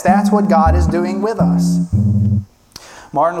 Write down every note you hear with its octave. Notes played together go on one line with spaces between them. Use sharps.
G3 G#3
D#2 A#3 C#4
G3 G#3 C#4
F3 C4 C#4
G2 A#2 G#3